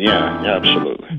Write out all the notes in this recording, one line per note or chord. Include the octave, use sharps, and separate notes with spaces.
F2 E3 B3 D4 E6 G6
D3 G3 B3 D4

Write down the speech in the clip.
Yeah, yeah, absolutely.